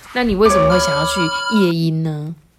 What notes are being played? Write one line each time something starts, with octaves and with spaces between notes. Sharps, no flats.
D2 C#5 D6
B5 F6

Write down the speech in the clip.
那你为什么会想要去夜莺呢？